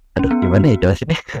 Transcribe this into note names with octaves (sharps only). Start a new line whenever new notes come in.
C#4
B3
F#4